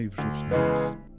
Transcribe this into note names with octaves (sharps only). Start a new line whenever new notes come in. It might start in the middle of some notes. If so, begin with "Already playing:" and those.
D2
C#3 E3 G#3 B3